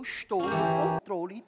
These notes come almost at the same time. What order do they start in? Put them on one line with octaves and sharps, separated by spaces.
C#4 A#3 G4 E3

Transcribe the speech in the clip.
estou no controle